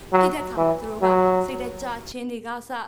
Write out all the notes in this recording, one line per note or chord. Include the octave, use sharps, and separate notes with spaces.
F#3
E3
F#3